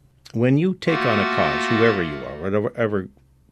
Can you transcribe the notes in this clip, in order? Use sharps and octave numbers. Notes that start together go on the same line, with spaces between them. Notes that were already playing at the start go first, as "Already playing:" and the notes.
A3 A#3 F4 F#4 F#5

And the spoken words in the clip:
When you take on a cause, whoever you are, whatever